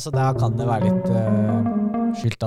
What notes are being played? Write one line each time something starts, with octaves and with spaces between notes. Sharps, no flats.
C3
A#2
C3
F#3
F#3
G#3
A#3
A#3
G#3
A#3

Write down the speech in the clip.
så da kan det være litt uh, skyldt